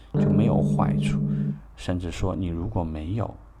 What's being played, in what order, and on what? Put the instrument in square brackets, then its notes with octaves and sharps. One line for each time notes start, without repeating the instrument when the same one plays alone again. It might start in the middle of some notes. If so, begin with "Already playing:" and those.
[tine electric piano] D3 G3 G#3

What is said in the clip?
就没有坏处。甚至说，你如果没有